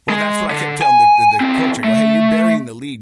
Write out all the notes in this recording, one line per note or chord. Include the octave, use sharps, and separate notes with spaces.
G#3
D3
G#5
E2 C4
A3